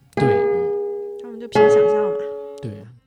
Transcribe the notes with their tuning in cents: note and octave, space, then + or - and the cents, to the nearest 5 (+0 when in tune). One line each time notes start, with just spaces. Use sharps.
A#3 +40 G#4 -30
C#4 +35 G#4 +40